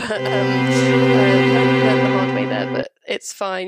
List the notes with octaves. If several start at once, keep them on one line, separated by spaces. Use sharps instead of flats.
C3 B3 G4 B4 C5